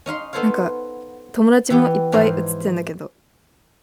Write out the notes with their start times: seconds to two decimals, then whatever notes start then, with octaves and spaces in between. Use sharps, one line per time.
0.06 C#4 D#4 F5 C6
0.33 B3 F4 A4 C5 C#5 F5
1.70 E3 B3 G4
2.12 G#2 E3 F3 G#3 C5 A#5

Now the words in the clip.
なんか友達もいっぱい写ってるんだけど。